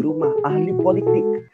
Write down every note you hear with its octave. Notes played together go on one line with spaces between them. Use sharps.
B4
A4
G#4
G#3 F#4
B2
E4 G#4
B2
G#4
F#4 A4
G#3